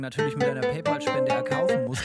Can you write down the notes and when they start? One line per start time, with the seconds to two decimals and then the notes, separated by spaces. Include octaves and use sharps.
0.19 A3
0.40 B3
0.62 B3
0.86 D4
1.07 C4
1.30 C#4
1.51 C4
1.69 A#3